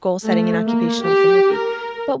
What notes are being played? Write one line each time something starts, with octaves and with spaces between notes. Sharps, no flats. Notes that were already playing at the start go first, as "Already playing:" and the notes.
A3
A#3
G4
A#4